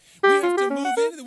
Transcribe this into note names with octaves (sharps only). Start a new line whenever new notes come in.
G4
F4
G4
C#4
F#5
A#4